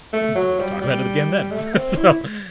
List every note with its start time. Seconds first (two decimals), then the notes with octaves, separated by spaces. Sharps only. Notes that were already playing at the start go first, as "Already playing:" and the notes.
0.13 A3
0.35 F#3
0.59 G3
0.82 G3
1.51 A3
1.74 C4
1.97 E4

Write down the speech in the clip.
we'll, we'll talk about it again then. so,